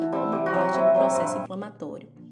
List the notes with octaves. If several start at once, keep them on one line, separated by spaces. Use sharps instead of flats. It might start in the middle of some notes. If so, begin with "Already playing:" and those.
Already playing: E3 F#4 A4
G3 C4
C3 G4
F#4
F#3 C4
F#4
C3 E4
F#3 C4
G2